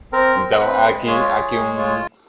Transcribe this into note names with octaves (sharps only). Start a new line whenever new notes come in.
C4 A#4
C4
C4 B4
G#3
F4 C#5
G#4
G#3
F4